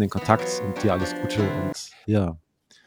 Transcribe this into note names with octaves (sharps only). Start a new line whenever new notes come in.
E3 B3
F#3 F4
F#3 D4 G4 C#5
F3 D4
D3 E3 C4 E4 F4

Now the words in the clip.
den Kontakt und dir alles Gute und ja,